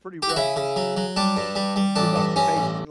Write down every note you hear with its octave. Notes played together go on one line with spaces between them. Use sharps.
G4
F#4
C#3 E4
C#3
F#3
F#3
G3 D4
G2
G3
G3
A1 D4
G2
G2 C#4
A1